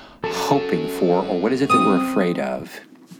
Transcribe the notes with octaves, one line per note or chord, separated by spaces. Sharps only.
F#3 C#4 A4 A5
C4 D#6